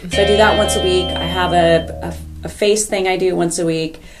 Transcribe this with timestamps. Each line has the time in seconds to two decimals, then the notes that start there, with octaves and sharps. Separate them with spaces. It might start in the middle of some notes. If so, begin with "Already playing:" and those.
0.13 D#2 C4 C#5 D#5 F5 G7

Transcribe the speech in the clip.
So I do that once a week. I have a, a, a face thing I do once a week.